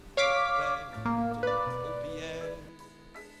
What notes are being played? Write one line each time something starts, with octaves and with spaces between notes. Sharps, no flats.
C#5 F5 D6 B6
A#3
B4 D5